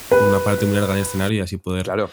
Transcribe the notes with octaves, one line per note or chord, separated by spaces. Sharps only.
B4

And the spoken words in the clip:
una parte muy larga del escenario y así poder